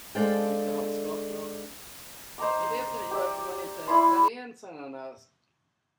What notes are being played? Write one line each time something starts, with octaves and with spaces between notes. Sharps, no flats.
G#3 D4 A4 C5 F5 G5
C5 D#5 A#5 D6
G4 D5 E5
E4 D5 B5 C6